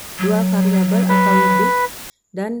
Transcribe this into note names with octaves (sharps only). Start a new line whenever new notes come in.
F#3
B4